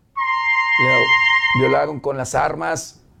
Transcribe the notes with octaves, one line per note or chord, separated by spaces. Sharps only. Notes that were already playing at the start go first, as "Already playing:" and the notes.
A#5 C6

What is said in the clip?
Lo violaron con las armas